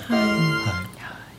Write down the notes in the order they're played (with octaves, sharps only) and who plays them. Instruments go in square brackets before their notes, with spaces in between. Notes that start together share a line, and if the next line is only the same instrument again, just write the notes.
[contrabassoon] A2 [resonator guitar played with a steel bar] G4 D#5 F#5 [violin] C6 [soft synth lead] F6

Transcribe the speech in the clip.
はい、はい